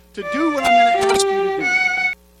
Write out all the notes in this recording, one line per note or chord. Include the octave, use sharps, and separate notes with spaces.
D5
F5
G4
F#5